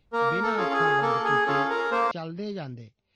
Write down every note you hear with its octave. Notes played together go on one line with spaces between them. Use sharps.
A#3 A#4
A4
C#4 F4 G#4
G#4
A#3 A4
G#4
C#4 F4 G#4 A4
A#4
A#3 C5